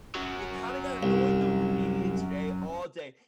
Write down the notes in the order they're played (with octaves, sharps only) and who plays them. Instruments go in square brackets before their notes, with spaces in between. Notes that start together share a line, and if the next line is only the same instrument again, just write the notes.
[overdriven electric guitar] F#2 F#3
[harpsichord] C2